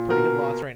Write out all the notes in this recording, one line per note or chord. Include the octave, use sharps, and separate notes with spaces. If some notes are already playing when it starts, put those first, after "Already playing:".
Already playing: A#2
B2 A#4